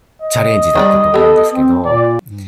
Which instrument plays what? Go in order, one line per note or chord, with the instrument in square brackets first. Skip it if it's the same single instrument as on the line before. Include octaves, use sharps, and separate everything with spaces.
[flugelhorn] D#5
[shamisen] D#3 D#4 D5 [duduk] G3
[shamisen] B3 G4 [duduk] A4
[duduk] C4
[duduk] A#2 [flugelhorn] D5